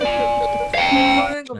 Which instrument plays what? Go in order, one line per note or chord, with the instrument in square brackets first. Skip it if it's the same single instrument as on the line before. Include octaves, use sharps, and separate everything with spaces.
[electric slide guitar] D5 G#5
[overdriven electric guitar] F5 G5
[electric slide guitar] C#4 C5